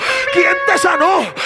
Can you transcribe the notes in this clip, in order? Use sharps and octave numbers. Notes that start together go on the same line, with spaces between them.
C5
C#5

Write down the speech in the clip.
¿quién te sanó?